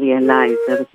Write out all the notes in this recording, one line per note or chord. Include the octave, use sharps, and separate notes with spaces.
A4
A#4
C#5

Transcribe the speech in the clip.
realized I was